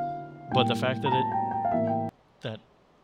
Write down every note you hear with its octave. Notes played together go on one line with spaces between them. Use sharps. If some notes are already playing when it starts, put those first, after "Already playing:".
Already playing: D3 E4 F5
A2 G3 A#3 G5
A#5
A5
G5
G5
F5
A2 E3 A#3 E5
G5